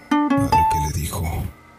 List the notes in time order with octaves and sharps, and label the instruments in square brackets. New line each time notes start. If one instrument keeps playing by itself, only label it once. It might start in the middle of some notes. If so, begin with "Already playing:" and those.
[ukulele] D4
C#4
A5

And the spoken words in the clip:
a lo que le dijo,